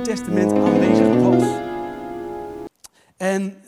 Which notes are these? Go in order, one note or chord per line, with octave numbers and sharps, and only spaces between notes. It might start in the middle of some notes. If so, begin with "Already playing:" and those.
Already playing: B3
G#2
C4
B3
C4
A2 D4
C4
B2 D4
E4
F4
G#4